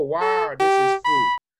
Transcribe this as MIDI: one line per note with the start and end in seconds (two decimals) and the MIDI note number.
0.21 0.44 69
0.60 0.94 67
1.05 1.35 83